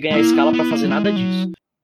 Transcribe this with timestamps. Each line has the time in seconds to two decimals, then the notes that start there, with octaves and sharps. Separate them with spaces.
0.11 G#3
0.14 A#3 E4
0.34 B3
0.53 B3
0.71 A#3
0.84 F#3
0.90 G#3
1.04 G#3
1.16 F#3